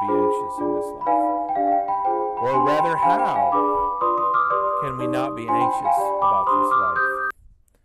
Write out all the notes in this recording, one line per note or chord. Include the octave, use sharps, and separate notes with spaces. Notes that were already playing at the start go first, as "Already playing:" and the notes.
Already playing: G5 B5
D4 F4 G#4 C5
D4 F4 G#4 D5
B5
D#4 B4 D5 F5 G#5
G5
D4 G4 D5 F5
F5
G5
G5 B5
F4 G#4 C5 G5
G5 B5
D4 G4 C5 G#5 C6
G5 B5
B5
D4 G4 C5 F5 G#5
G5 B5
F5 G#5
D4 G#4 B4 D5 B5 D6
F4 B4 D5 C6 D#6
C6 D#6
D6 F6
G4 B4 D5 C6 D#6
D#4 G4 D5
D4 F4 C5 G#5 C6
G5 B5
G5
F5 G#5
G4 D5 G5 B5
B5 D6
D4 G4 C5 C6 D#6
D6 F6
G4 C5 D#6 G6